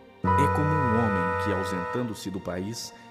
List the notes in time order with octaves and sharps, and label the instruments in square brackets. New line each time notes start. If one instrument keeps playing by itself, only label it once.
[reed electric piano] F#2 B5 [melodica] A4 B4 D#5